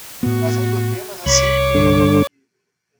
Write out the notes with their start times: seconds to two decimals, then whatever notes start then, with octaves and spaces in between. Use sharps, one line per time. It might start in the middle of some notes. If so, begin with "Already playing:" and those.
0.23 A2 B3 F#4
1.26 C2 C#5 B5 D6
1.75 G2 D3